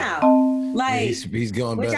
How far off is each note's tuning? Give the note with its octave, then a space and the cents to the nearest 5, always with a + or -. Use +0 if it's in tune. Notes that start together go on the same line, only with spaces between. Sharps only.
C4 +0 D#5 +0 A5 +0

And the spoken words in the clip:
now. Yeah, Like he's, he's going what better.